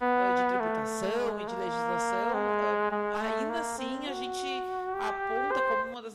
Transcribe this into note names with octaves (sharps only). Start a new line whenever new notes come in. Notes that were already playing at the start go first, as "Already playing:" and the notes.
Already playing: B3
A3
G#3
A#3
G#3
G#3
A3
A#3
C4
F#4
G4
C5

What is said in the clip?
ah, de tributação e de legislação ah, ainda assim a gente aponta como uma das